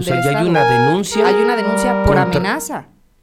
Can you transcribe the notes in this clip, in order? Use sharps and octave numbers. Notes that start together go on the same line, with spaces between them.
F5
A#4 G#5
G#4 A#4
G3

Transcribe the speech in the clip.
o sea, ya hay una denuncia? Hay una denuncia por amenaza.